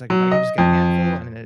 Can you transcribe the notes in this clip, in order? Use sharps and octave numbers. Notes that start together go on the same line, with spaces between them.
F#3
D#5
F2